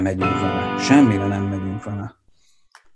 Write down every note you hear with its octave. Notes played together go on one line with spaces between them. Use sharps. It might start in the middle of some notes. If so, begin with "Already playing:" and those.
A#1 G2 D3 B3 F4 E6 D#7